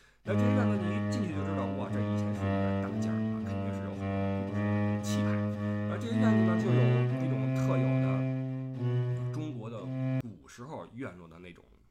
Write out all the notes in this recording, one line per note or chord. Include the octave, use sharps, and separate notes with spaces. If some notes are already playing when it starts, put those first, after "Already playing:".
G#2
G#2
G2
G#2
G2
A2
G2
G2
G#2
G#2
G#2
A2
B2
C3
B2
C3